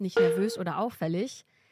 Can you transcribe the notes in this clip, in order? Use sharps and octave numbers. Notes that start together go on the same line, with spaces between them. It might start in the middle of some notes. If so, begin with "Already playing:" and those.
A#4